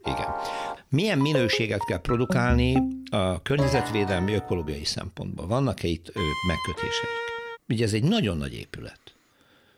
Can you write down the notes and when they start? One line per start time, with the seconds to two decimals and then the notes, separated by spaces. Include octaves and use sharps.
0.05 G#3 C#4 D4 F4 G4 A#4
1.21 B5
1.35 C5
1.53 G#4
1.81 A#5
2.09 E6
2.30 F#3
2.49 D2
2.76 C4
3.59 D2 D4 E4 G#4 C#5
3.74 B2 G#3 D4 F#5 A#5
4.07 D#4 A4
6.17 C6
6.77 A#4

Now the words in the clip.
Igen. Milyen minőséget kell produkálni a környezetvédelmi, ökológiai szempontból? Vannak-e itt megkötéseik? Ugye ez egy nagyon nagy épület.